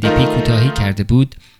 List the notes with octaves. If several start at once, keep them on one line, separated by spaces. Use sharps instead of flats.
D#3 A3 D#4 F4 A#4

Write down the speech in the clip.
NDP کوتاهی کرده بود